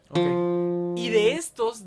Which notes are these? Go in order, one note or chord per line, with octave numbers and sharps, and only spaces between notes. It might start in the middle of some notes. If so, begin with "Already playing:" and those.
F3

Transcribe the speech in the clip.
Ok. Y de estos,